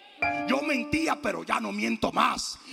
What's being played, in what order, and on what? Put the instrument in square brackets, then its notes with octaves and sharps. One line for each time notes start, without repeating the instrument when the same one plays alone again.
[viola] D4 [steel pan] F5 G#5 [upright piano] D7